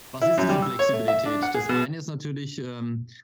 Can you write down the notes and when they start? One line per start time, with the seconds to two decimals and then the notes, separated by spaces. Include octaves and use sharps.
0.22 E4
0.38 F#2
0.49 G3
0.62 E6
0.79 C#5
0.93 A3
1.08 E5
1.25 D4
1.42 F#5
1.54 G#4
1.69 B2